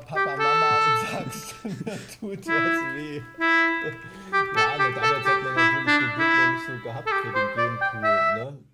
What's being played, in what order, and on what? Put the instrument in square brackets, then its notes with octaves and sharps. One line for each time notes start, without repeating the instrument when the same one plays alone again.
[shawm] G4
A4
E4
E4
G4
A4
G4
A4
G4
E4
D4
E4
A4
G4
C5
D5
G5
E5